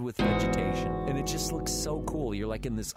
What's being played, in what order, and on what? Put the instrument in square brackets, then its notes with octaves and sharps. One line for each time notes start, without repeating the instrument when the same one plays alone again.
[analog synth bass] G1 [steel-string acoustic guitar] E2 G#2 F#4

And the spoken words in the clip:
with vegetation, and it just looks so cool. You're like in this